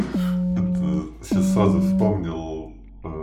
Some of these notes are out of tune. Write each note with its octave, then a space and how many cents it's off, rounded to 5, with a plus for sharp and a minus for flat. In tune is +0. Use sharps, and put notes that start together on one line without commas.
F#3 -45
F#3 +45